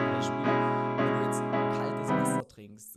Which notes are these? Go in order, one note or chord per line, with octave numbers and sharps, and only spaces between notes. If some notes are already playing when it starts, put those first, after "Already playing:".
Already playing: B2 G#3 C#4 E4
B2 G#3 C#4 E4
B2 G#3 C#4 E4
B2 G#3 C#4 E4
C3 D#3 G3 B3